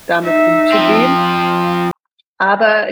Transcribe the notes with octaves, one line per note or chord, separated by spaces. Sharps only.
D#4 E5
F3 C4
F5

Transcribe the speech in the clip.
damit umzugehen. Aber